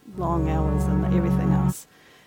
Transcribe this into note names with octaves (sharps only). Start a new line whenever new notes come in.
C#2 C#3 F#3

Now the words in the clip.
long hours and the everything else.